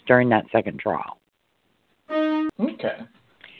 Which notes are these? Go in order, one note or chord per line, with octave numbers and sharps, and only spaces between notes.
D#4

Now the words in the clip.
during that second trial. Okay.